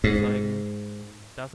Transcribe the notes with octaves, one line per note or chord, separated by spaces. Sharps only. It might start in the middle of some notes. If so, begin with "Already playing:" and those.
G#2